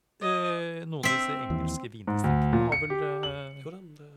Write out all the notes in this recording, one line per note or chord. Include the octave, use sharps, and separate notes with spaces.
D#5
C4 E5
D#2 E3
G#2
D2
A#2
C#7
G4
F#7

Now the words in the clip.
eh, noen av disse engelske vindistriktene har vel eh, jo, det...